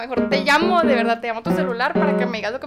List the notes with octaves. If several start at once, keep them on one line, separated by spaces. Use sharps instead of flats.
G#3 A#3
F#3 G#3
G3 A3
G#3 A#3
F3
F#3
F#3 G#3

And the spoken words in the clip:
Mejor te llamo, de verdad, te llamo tu celular para que me digas lo que